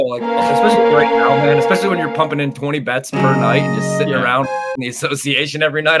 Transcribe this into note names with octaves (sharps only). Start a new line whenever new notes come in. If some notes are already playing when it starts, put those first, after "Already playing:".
A#3 C#4 A#4 B4 F5
C#3 F#3 D#5
B2
C5 G#5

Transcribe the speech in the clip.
Like especially right now, man. Especially when you're pumping in twenty bets per night and just sitting yeah. around the association every night.